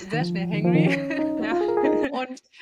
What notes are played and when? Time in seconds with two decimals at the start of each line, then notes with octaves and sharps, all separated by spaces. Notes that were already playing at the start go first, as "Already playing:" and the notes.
0.13 D#3
0.21 F3
0.53 D#3
0.64 F3
0.75 D#3
0.87 C#4
1.19 D#4
1.52 F4
1.61 G#4
1.68 A#4
1.77 G#4
1.85 D#4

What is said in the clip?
bin sehr schnell hangry. Ja. und